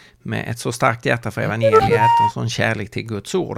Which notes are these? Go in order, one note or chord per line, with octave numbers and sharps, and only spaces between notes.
C#5
A4
G5
A#4
A#5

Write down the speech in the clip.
med ett så starkt hjärta för evangeliet och en sån kärlek till Guds ord.